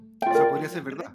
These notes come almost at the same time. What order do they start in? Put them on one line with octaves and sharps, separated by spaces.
G5 F4 D5 A#4